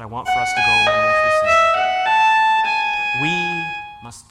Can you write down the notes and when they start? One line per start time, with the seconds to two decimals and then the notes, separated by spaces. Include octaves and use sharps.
0.27 F#5
0.57 G#5
0.86 D#5
1.46 E5
1.76 F#5
2.06 A5
2.66 G#5